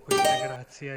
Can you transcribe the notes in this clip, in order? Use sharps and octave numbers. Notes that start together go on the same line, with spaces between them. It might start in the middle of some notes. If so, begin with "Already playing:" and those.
G4
G5
D#5